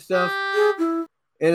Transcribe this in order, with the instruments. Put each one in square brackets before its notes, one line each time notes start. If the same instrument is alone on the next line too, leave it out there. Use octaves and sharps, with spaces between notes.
[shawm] G4
[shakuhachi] G#4
E4